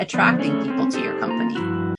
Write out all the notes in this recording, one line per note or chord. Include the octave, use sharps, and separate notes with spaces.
D3 F3 B3 C5 D5
A3 C#4 G#4 A4 C#5
C4 C#4
D#4 G4 A4 C5
A#3 F4 A#5
G2 F3 E4 F#4